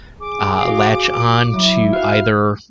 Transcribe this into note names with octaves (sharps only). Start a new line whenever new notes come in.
G#4 D6
F#4 F5
F#3 E4
F#4 E5 F5 F6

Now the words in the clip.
uh, latch on to either